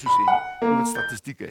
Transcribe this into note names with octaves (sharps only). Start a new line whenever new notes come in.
B5
F#5
A#3
G6